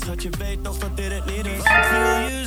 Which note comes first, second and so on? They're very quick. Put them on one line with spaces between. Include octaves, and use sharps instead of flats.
A5 D#5 F5 A4 F#4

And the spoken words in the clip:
Schat, je weet toch dat dit het niet is. Wat wil je